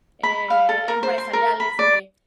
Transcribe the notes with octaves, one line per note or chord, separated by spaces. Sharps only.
B5
F5
A4
A#4
C5
C6
A#4
B5
D5